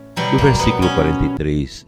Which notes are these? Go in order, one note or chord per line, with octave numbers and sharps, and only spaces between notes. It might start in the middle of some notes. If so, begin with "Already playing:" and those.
B2 F#3 G3
A#3
B3
C#4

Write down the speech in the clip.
Do versículo 43